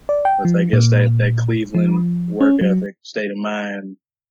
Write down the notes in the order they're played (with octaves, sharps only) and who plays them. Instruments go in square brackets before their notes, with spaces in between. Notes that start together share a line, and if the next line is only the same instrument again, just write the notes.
[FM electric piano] D5
G5
F3
A#2
F3
C#4
F#3